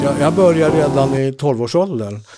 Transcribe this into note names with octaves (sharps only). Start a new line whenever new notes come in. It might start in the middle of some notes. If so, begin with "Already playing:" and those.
Already playing: A1 G2 F3 A3 D4
D2 C3 F3 D4 G4